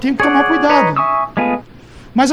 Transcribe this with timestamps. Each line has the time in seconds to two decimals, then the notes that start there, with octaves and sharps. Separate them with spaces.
0.20 G#4 C#5 D5 F#5
0.69 B4 C#5 D#5 A#5
0.96 E5 G#5 C#6 D#6 E6
1.37 G#3 A3 B3 F4 G#5